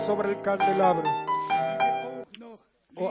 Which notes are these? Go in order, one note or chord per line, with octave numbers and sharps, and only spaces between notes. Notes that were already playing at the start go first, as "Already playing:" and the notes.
Already playing: A2 E3 G3 A#3 C#4 D#4
D#3 G3 A#3 G5
G#5
A5
B5
C3 E3 G3 B3 G5
G5